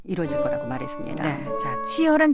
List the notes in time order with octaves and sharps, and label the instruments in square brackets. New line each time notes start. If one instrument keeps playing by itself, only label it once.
[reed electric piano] F2 C#3 C5 [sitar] D4
[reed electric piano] C#6
D#3 G3 D#4
[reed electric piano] A3 [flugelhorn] C#5